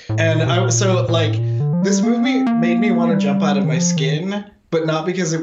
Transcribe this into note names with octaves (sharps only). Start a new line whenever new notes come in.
A2
A#2
C3
A#2
A#2
A2
A#2
D3
F3
G3
A#3
C4
A#3
G3
D#3
F3
D#3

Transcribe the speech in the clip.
and I so like this movie made me want to jump out of my skin, but not because it